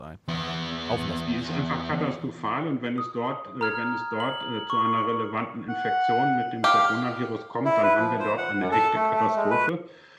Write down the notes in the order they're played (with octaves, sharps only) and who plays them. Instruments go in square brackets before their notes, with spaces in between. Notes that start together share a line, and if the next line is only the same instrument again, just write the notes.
[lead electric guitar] E2 B3
[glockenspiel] D#6
A#5 F6 G#6
F#7
C#6
[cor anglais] F#5
[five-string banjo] G4 [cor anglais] F5
[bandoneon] E4
B4
F3
C5
F#5
F#2
A4
A3
A3
G#3
B4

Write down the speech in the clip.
ein? Auf Lesbos. Die ist einfach katastrophal und wenn es dort, äh, wenn es dort äh, zu einer relevanten Infektion mit dem Coronavirus kommt, dann haben wir dort eine echte Katastrophe,